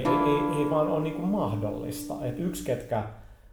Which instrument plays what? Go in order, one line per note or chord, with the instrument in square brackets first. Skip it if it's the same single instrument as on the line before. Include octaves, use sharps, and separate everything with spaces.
[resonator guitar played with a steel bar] E3 A#3 F4 [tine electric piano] D4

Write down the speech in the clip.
Ei, ei, ei vaan ole niinku mahdollista. Et yksi, ketkä